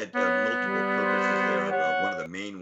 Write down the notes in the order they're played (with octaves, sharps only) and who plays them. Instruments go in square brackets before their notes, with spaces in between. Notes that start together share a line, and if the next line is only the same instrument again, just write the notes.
[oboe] B3 [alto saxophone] C#5
[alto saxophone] G3
[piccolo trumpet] C5
[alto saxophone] C#5 [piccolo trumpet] F#5